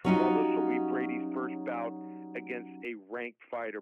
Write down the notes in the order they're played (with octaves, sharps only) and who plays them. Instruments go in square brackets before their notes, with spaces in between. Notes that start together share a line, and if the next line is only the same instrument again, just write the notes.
[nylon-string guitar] F#3 G3 C#4 D#4 F4 F#4